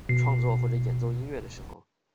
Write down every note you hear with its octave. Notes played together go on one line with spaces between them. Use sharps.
B2 C7